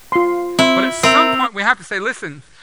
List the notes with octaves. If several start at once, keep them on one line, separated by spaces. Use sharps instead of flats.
F4 C6
C4 E4
C4 A#4 E5 E6 F7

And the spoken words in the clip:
But at some point, we have to say, listen,